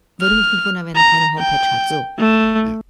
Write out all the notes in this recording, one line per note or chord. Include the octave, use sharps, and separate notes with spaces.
F6
A#5
G5
A3